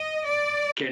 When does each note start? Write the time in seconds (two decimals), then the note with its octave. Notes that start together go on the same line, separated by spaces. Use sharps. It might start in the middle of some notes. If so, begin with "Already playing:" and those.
Already playing: D#5
0.28 D5